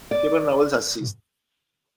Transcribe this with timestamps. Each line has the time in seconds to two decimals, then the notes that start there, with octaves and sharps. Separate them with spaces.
0.11 D5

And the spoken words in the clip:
και έπαιρνα εγώ τις assist.